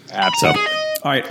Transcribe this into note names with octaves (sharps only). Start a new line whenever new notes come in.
B5
A#5
F#5
G#4
D#5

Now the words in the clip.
Absolutely. So, all right.